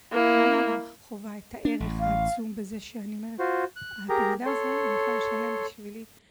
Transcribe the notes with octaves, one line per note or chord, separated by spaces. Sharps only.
A#3 E4
D4
A1
F5
F4 F#4 C5
F#6
G4 G#4 A#4 A#5
A4 C#5 C6